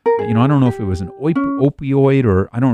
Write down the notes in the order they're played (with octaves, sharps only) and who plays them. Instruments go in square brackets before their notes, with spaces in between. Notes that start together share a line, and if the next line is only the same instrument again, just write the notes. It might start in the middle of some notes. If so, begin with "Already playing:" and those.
[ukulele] A#4
G#4
G4
C#4